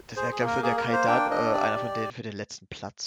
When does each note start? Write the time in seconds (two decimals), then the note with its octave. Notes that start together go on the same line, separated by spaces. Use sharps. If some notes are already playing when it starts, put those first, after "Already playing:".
0.16 G#4 C5
0.31 G#4
0.40 A#3
0.47 A#4
0.63 A#3 G#4
0.77 A#4
0.84 A#3
0.93 C5
1.07 D4 G5
1.31 D4 D#5
1.53 G4 D5
1.76 G4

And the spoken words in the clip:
das wäre, glaube ich, so der Kandidat, äh, einer von denen für den letzten Platz